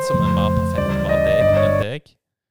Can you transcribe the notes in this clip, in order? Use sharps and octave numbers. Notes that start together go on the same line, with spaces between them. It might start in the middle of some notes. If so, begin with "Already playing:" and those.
Already playing: C5
F2 C#3 F3 A3
D2 C#3 E3 G3 D5
D#5
G1 G2 D3 D5
C#5